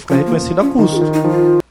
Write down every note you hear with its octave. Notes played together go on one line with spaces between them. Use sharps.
F3 C#4
A#3
C#4
D#3 D#4
G#4
F4
D#3
D#4
F3
F4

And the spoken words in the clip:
fica reconhecido a custo.